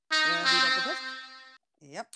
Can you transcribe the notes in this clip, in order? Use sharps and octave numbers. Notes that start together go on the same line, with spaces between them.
D#4
C4